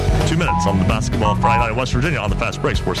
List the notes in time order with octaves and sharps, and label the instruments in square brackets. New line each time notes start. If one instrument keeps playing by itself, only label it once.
[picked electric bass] G#1 G#2 D#3
[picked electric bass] F1 F2 F3 [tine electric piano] G#5 B5
[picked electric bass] C#2 B2 G#3 B3
[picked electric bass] B1 A#2 F#3 [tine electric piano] A#5 C#6
[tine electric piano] G#5 B5